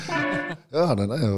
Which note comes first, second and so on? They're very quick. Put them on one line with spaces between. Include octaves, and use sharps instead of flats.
F4 E4 D4 D5 C#5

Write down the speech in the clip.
Oh, I don't know.